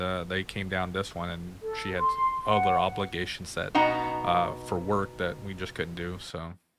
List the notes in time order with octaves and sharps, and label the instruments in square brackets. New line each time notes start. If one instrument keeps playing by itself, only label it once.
[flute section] A4
C6
F#5
[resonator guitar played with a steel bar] B2 D#4 F#5 A#5